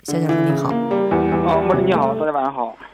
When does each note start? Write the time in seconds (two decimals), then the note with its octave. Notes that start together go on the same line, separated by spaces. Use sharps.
0.08 D3
0.29 E3
0.50 C#3
0.70 A#3
0.91 G3
1.11 E2
1.32 E2
1.53 G3
1.74 C3
1.94 A3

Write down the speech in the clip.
肖教授，你好。哦，莫莉你好，大家晚上好。